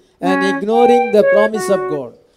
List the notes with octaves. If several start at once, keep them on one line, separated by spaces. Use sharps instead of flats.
C#4
G5
C#5
F#4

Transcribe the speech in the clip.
and ignoring the promise of God.